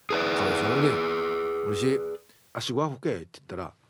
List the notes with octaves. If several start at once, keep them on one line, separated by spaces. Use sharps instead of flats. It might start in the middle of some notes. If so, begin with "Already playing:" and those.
G#4 B4 D5